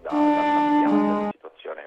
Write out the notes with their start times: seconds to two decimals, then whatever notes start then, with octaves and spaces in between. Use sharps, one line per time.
0.14 D4
0.89 G#3